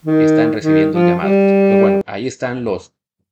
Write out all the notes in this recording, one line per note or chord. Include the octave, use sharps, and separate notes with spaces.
D#3
D#3
F3
G3